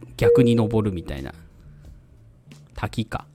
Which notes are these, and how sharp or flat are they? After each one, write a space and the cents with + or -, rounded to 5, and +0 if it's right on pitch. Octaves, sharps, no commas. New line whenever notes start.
A#4 +30